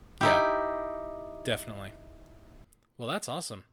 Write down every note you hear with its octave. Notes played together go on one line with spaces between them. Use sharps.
D#4 E4 G4